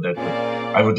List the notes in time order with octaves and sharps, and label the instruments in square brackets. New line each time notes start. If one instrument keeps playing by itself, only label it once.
[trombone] A#2 [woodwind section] C#3 C#4 [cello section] C4 A#4 [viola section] D5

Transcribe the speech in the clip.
that. But I would